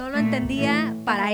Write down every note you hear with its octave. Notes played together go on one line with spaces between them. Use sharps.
A3
A#2
A2 E3 A3